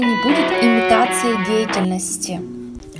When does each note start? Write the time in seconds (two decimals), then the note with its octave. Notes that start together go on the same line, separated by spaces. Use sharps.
0.03 B4
0.29 F#3 E4
0.51 F#4 C#5
1.05 F#3
1.69 C2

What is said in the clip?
не будет имитации деятельности.